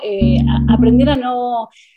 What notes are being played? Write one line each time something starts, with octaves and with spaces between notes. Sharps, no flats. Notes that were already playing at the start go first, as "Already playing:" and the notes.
C#2 C#3 A#3
A#3
B3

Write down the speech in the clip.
Eh, aprender a no.